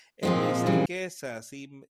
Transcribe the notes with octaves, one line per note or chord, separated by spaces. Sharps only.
A#2 F3 G#3 C4
C#3 E3 G3